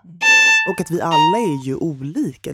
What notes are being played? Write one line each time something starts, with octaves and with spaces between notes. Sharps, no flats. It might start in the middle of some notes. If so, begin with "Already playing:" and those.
A5
A#5